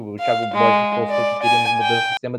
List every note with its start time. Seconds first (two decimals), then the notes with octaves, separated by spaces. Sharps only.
0.20 F5
0.54 G#3
1.10 D5
1.43 G#5
1.82 G5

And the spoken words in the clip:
o Thiago Borges postou que teríamos mudança no sistema